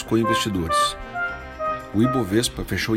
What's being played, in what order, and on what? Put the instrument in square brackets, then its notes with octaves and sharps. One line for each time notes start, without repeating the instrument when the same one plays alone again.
[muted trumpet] C5
D5
F5
D#5
D#5